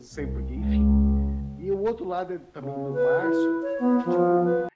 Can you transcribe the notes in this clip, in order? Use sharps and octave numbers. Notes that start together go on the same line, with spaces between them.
C2
C#2
C#3
B4
E4
C#5
B3
F3
B4